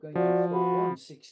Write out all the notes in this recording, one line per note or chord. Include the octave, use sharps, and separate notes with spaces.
F3 F#4 D5
F#4 B5